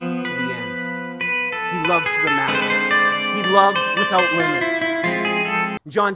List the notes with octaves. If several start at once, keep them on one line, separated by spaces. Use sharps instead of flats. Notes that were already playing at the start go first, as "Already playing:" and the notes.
Already playing: F3 B3
B4
B4
A4
B4
G#4
A4
D3 G#3 C4 B4
C5
B4
C5
D5
D5
D5
C5
D5
C5
F4
E4
E4
F3 G#3 C4 F4
G#4
A4